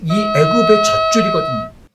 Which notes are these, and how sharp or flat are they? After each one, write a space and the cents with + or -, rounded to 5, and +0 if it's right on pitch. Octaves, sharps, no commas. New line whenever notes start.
E5 -45